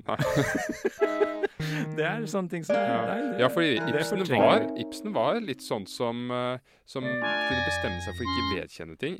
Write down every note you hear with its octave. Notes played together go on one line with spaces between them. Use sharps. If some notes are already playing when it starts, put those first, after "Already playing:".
A4 C5 D5 D#5
G#3 D#4 E5
D#3
G#3 A#3 D5
E3 A#4
C4 D#4 A#4 C#5 E5 G#5
C#3 A3 D5
A3 D4 F4 G#5
F2 A#6
C#4 C6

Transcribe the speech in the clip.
Nei. det er sånne ting som er Ja, Nei, det, ja fordi Ibsen var. Ibsen var litt sånn som, eh, som kunne bestemme seg for ikke vedkjenne ting.